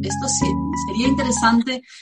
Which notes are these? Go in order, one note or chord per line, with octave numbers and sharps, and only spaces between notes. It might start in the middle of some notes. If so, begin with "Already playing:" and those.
Already playing: F#2 C#3 G#3 C#4
G#5
D#2 D#3 F#3 A#3 C#4 B5
B5
D#2 C#3 G#3 B3 B5
A#5
G#5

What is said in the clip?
Esto sería interesante